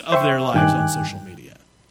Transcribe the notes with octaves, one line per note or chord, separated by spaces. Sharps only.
C5 E5 G5 C#6
G2 D#3 G5 G#5 D6 F#6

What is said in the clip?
of their lives on social media.